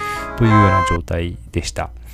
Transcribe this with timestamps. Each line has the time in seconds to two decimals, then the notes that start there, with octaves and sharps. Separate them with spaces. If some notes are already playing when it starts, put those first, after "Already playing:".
Already playing: G#4 G#5
0.16 G#3 C#4 E4
0.44 A5
0.49 C4 E4 C5 C6